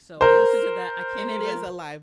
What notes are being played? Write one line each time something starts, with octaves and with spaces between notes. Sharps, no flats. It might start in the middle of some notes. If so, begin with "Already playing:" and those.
A#4 C5